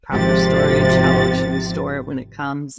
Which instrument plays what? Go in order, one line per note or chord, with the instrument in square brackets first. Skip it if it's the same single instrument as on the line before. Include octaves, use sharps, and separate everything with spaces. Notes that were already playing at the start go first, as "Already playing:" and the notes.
[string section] G#1 C3 F3 A6